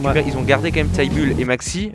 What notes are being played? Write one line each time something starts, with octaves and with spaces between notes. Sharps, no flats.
D1 D3 G#3
G#2
F1
F#3
D1 A1 D#2